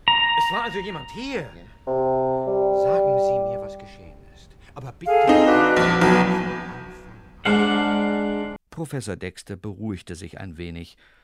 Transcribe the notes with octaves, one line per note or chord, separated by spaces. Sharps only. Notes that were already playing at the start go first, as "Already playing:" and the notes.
A#5
C3
G3
G#4 A4 F5
C4 D#4
D4 F#4 B4
A#1
B1 C#4 B4 G6
G#2 D4 F5 F#5